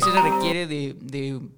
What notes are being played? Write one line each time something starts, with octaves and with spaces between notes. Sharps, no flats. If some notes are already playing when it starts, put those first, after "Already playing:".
G3 D#6
C4 A#5
A#5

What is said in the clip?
sí se requiere de, de-